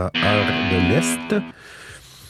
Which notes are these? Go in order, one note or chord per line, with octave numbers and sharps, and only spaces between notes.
E2